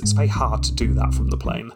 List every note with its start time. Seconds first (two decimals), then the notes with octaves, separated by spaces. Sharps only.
0.02 G#2
0.35 C2 D3
0.81 C2
1.44 D#3 F3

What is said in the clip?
It's very hard to do that from the plane.